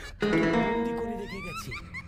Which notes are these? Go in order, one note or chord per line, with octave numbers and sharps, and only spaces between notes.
G#3
E3
E3
A#3